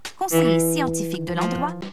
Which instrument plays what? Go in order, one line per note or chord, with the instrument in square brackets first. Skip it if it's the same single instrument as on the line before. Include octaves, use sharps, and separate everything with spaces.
[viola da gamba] E3
F3